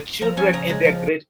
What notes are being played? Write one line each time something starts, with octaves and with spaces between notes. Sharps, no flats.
F3 A#5
C#4 G#5
C#3 A#5
G#3
F3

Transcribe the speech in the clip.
children and their great